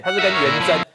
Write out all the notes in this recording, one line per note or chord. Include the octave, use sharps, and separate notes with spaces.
F#5
A#4 E5 F#5
C#4
A#2 E4 A#4
F3 C4